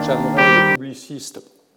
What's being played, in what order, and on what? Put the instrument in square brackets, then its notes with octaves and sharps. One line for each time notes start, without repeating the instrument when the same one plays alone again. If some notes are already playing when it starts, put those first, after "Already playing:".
Already playing: [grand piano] D#3 A#3 D4
[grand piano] D#3 G3 C4 [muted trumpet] G4